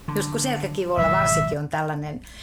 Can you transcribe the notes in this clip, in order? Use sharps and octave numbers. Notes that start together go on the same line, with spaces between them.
D3
G#1 B2 F#3 E5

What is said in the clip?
Just kun selkäkivulla varsinkin on tällainen,